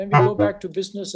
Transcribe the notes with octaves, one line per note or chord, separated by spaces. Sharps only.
D3
B2
G#2